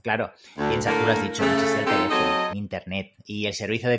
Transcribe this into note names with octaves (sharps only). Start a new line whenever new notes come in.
D2
A2 D3 A3 A#3
C#3 A3
G#3 C4 D#4 F4 G4 A4
F#3 C4 A4 C#5 D#5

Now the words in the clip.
Claro, piensa, tú lo has dicho, no existía el teléfono, ni internet, y el servicio de